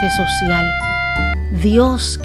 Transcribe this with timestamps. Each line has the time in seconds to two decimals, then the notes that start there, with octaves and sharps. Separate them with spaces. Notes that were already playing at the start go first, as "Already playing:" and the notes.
Already playing: G5
0.48 F5
0.81 F5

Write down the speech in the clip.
de social. Dios